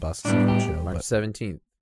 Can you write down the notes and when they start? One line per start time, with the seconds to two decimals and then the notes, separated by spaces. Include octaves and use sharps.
0.25 A2 G3 B3 D4
0.48 G4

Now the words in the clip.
Boston Seafood Show. March but 17th,